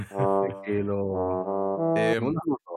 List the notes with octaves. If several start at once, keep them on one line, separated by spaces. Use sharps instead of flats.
G2
F#2
G2
E3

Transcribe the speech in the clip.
כאילו.